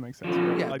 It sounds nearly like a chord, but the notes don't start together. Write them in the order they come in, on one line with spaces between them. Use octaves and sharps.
F3 D3 C#4 B2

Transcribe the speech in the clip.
makes sense right Yeah, like